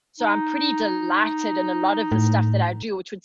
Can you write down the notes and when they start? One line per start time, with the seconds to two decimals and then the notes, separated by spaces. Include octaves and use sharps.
0.20 D#4
2.12 A2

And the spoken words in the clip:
So I'm pretty delighted in a lot of the stuff that I do, which would